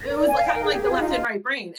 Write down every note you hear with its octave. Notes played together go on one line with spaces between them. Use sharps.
A#4
D5
G#5
F5
G5
A#4
G#4
G4
G#4
F4
D#4
F4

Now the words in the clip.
it was kind of like the left and right brain.